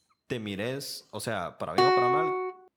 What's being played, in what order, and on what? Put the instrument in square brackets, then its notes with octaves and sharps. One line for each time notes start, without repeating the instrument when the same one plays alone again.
[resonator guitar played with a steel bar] F#4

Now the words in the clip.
te mires, o sea, para bien o para mal,